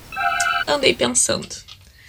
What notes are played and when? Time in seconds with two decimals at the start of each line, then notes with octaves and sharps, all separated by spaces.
0.12 E6
0.16 G5
0.20 F5
0.24 F#6